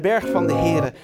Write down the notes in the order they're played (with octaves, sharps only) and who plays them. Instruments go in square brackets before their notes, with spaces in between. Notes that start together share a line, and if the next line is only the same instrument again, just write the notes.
[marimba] A#3 C4 C#4 F#4 C5
A2 A#3 A#4 B4 F6
D#5 F5 G5 G#5 C#6 D6
G2 C#3 D#4 D5 C#6 D6